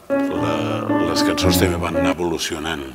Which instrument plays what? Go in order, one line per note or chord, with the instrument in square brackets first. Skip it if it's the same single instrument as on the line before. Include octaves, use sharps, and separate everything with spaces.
[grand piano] C#4
[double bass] A2 [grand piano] D4
[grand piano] D4
D4
[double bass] F2 [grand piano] C#4
[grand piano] C#4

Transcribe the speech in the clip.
la, les cançons també van anar evolucionant.